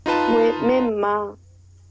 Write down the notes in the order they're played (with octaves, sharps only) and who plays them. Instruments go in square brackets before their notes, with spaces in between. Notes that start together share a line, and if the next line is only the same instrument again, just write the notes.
[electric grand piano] D#4 F4 B4 A5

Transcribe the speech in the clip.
もえ、メンマ、